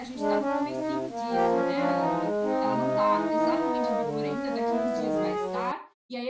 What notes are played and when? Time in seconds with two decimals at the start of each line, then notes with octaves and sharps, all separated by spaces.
0.17 G#3 D4
0.39 C#4
0.46 D4
0.61 C3
0.76 D#4
0.84 C3
1.07 A#3
1.29 F3 G4
1.51 C#4
1.74 F3 D4
1.97 E3 D#4
2.20 G#3
2.43 C4 D#4
2.64 C3
2.87 G#3
3.10 E3
3.33 E3
3.55 B3
3.77 A#3
4.00 D3
4.22 C#4
4.46 A#3
4.68 B3 E4
4.91 D#3
5.13 F#3 G#4
5.35 F#3
5.54 B4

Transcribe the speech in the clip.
A gente está no comecinho disso, né? Ela, ela não está exatamente em vigor ainda, daqui uns dias vai estar, e aí